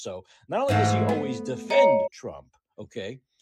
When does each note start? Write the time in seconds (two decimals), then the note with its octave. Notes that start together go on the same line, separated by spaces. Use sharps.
0.68 G#2 E3 A3
1.09 B3
1.70 C#5 D#5 A#5